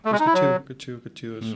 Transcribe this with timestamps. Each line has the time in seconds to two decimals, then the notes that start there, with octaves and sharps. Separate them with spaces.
0.05 A3
0.12 G#3
0.19 D#4
0.27 E4
0.34 F#3